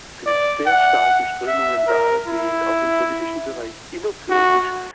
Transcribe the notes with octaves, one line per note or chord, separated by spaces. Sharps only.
D5
F#5
E5
A#4
E4
F#4